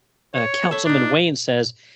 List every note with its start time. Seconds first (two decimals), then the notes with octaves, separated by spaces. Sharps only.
0.35 C#5
0.71 A4 C#5
0.86 A#2 D4 D#4